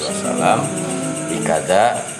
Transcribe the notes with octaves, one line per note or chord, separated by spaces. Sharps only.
G3 D#5
B3 E5
D#3
D#3
F#3
C4
D#3
D#3
A3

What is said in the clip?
wasallam. Bikada